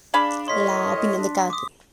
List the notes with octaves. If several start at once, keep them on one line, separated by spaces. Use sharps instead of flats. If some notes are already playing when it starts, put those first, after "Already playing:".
D4 G#4 F5 B5
A2 A#4 C#5 D#5 C6 B6
D4
D6 D#6